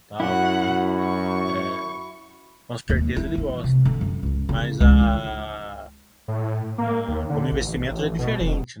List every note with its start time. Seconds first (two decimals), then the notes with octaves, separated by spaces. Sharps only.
0.20 F#2 E4 F#4 F#5
1.01 C#6
2.89 D#2
3.17 E4
3.38 E3
3.64 C3
3.85 D3
4.01 F#2
4.23 C#2
4.49 C#3
4.80 C#2
5.00 D#3
6.28 A2
6.78 A#3
7.08 D#2
7.30 D3
7.52 A1
7.83 A1
8.19 B2
8.41 F1